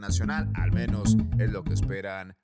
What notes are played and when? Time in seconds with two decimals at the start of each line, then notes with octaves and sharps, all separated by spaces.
0.09 F2
0.24 G#3
0.38 G#1
0.58 G1
0.72 F3
0.88 G2
1.05 A2
1.19 E2
1.32 A#2
1.48 D#3
1.66 G1
1.82 C3